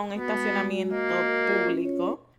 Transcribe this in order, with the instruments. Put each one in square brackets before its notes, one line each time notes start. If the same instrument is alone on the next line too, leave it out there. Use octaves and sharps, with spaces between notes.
[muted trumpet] B3 [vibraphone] F#4
[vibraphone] G#3
G#3
F#4
[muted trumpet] A#3 [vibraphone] D#5
[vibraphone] D#5
A#4
F4
C#4
C#5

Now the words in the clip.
un estacionamiento público,